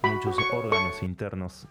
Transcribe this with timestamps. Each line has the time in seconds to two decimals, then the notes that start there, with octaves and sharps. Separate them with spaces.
0.04 F#4 B5
0.27 F#4
0.38 C#6
0.50 C#5
0.72 A4 C#6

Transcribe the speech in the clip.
muchos órganos internos